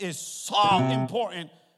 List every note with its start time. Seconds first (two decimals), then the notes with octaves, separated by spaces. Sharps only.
0.64 E3
0.71 F#3
0.78 C3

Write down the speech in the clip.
is so important